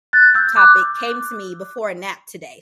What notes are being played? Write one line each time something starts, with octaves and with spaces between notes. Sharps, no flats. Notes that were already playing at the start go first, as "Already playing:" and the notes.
F#6 A6
E6 G6
D6 F#6